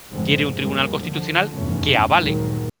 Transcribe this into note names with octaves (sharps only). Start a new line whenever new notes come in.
F1 G#2 D3 G#3 C4
D#2 G3 G#3 A#3
D3 F3
F1 E2 G2 E3 A3 C#4
D2 G2 A#2 D#3 F#3 G#3